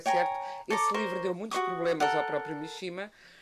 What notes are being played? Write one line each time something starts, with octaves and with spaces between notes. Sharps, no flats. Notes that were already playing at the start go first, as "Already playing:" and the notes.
C#5 G5 G#5 A#5
A4 C#5 A#5 D6
A#4 C5 C#6
F#4 C5 C#6 D#6
A4 A#4 F#5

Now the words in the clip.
certo, esse livro deu muitos problemas ao próprio Mishima,